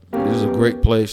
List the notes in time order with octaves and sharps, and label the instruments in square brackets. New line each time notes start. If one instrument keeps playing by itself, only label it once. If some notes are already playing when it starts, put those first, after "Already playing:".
[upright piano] A#3 C#4 [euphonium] B3 [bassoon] G4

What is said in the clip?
This is a great place.